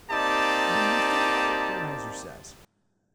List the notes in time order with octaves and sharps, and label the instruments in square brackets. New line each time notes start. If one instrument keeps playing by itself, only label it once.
[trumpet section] A#3 C4 D#4 G4 D5 A5